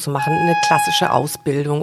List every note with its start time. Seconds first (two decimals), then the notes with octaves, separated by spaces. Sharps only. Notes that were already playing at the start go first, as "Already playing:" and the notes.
0.20 G#5